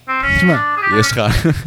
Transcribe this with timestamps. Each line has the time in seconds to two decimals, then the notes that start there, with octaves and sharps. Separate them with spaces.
0.08 C4
0.23 C#4
0.53 D4
0.77 G#4
0.82 G4
0.92 D4
1.02 C#4